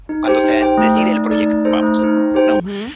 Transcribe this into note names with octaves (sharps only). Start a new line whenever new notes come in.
D#4
G4 C5 G5
D#4
G4 C5 G5
A3
D#4 A4 D5
A3
D#4 A4 D5
A3
D#4 A4 C5
A3
D#4 A4 C5
C4
D#4 G4 C5 G5